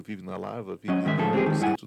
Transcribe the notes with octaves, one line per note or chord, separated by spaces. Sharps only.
F#3 C#4 D#5
G#2 D#3 G#3 E5
A2 D3 F3 G#4 A4
G#3 C4 F4 G4 G#4
E2 D#3
G2 E4 F#5 G#5